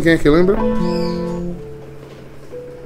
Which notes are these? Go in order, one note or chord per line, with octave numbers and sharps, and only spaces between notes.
A3 B4
F3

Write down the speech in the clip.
Quem é que lembra?